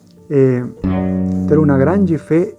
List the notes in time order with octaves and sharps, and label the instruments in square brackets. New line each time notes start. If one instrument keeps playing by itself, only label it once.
[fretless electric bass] F#2 F#3